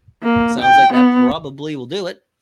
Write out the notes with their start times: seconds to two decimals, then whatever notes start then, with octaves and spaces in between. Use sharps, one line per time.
0.23 A#3
0.61 G5
0.93 B3